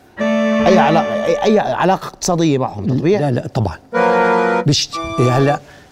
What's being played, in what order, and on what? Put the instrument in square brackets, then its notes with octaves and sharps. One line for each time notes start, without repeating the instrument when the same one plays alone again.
[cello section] A3 [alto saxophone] D5
[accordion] F3 F#3 A#3 A#4 B4
E3 D6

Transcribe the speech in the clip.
أي علاقه أي, أي علاقة اقتصادية معهم تطبيع؟ لا لا طبعا إيه هلا